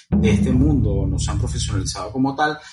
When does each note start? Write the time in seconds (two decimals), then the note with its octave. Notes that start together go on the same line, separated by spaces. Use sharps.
0.12 D#2 E3 G3 G#3
0.52 A1 D2